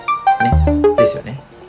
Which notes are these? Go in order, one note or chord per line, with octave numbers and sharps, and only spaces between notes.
D6
G5
G5
D#2
D4
G#4
D5